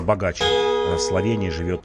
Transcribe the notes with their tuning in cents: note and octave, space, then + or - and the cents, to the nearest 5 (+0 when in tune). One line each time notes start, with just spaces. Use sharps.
B3 -45 G#4 +0 G#5 -20